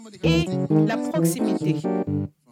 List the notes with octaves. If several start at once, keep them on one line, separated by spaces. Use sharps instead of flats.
D#2 E3
F#3
C#3
D#3 G#3
B3 D4
E3 F3
A3 C4 D#4 F#4
D3 D#3
F#3 A#3 D4 G4
G2 D3